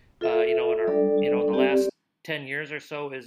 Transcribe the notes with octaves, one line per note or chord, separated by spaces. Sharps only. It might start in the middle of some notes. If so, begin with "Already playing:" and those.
F4 A4 E5
G3 D4 A4 D5
C4 G4 D5